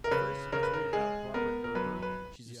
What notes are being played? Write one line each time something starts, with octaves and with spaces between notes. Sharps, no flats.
A#4
C#3 B4
C#3 A#4
B4
A#4
G#3 G#4
B3 A#4
A#4
F#2 B4
B4